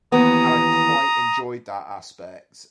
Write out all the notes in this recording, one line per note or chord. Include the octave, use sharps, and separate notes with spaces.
D#2 E3 B3 A#5 D#6